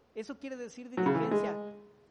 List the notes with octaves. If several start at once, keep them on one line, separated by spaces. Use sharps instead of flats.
F#3
C#3
E3
A3
G#3